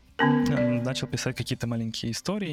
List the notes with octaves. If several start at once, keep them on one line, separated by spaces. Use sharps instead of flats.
D3 B3 C#4 A#4
D5